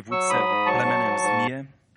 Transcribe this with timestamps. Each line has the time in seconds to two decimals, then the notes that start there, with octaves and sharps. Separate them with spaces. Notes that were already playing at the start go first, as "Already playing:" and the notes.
0.10 F#3 C#6 E6
0.30 G#2 B5 D#6
0.49 G#2
0.66 F#3 A5 C#6
0.85 F#3
1.04 G#2
1.23 G#2